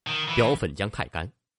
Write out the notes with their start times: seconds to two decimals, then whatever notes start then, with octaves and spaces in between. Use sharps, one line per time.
0.07 D#3
0.28 E3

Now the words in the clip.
表粉浆太干，